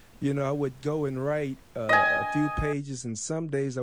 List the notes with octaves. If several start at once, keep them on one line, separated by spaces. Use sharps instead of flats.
D#5 G#5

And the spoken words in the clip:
You know, I would go and write uh, a few pages, and some days I